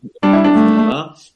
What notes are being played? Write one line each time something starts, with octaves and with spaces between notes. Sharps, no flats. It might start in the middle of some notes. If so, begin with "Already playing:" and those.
G3 D4
E4
D4
A3